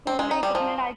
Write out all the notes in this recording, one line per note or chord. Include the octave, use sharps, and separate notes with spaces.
C4
G#3
D#4
G3
F3